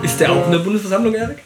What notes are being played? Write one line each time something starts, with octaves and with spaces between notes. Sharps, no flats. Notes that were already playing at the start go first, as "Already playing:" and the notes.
Already playing: C#3 F#3 A#3
C#3 F3 G#3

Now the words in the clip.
Ist der auch in der Bundesversammlung, Erik?